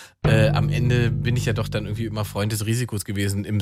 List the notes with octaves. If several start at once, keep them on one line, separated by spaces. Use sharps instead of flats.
G1 D3 E3